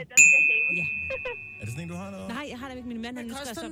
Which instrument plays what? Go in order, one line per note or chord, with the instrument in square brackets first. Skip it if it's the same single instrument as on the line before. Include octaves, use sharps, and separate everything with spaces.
[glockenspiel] D#7 E7